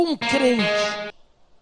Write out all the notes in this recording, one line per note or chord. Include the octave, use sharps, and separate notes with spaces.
A#3
G#3